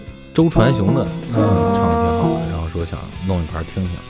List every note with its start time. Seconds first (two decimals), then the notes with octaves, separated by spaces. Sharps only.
0.55 F3 E4
0.87 E3 A#4
1.36 A#3 C4 D#4 C#5
1.68 G3
2.23 E3 F#4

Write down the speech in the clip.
周传雄的，嗯，唱的挺好的，然后说想弄一盘听听。